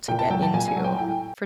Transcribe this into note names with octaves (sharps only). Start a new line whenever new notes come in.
A#2 G5
A5
F#3 G5
A5
A#2 G#5
G#5
F#3
G5
A2 G5